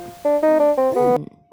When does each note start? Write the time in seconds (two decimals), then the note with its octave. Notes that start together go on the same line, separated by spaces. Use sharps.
0.25 D4
0.43 D#4
0.59 D4
0.77 C4
0.96 B3